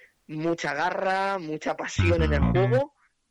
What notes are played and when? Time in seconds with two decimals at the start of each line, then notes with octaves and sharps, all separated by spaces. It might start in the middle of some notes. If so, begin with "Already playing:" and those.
1.99 F#2
2.18 D2
2.42 A#1
2.54 B2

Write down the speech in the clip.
mucha garra, mucha pasión en el juego